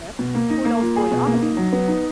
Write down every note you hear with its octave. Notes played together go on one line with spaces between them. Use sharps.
B2
A#3
D#4
A#3
F4
G#4
B2
A#3
D#4
F#3
B3
D#4